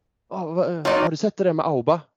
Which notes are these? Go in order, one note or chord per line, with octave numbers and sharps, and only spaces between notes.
F#3 D#4 F4 D5